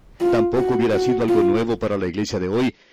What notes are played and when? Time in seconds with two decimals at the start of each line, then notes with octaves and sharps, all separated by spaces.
0.21 F4
0.58 F#4
0.93 F#4
1.29 F4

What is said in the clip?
Tampoco hubiera sido algo nuevo para la iglesia de hoy,